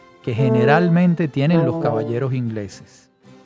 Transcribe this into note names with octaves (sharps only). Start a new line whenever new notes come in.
A3
E3
D3